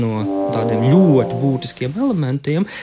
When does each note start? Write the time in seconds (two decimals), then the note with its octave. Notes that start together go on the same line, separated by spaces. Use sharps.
0.17 G2 D4
0.46 A#3
0.74 G3
1.01 F3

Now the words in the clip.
no tādiem ļoti būtiskiem elementiem.